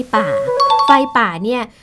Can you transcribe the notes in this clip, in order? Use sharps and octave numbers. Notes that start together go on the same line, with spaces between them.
C#5
B4
C#5
B4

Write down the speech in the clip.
ป่าไฟป่าเนี่ย